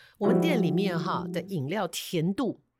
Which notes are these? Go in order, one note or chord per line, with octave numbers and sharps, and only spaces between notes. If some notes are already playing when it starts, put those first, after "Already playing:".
F3 G3 G#3 E4 F#4 G4